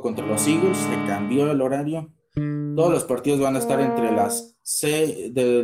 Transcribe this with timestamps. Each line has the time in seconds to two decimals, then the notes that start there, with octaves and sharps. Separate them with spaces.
0.12 A2 D3 G#3
2.37 D3
3.58 A#3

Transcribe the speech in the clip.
contra los Eagles, se cambió el horario. Todos los partidos van a estar entre las de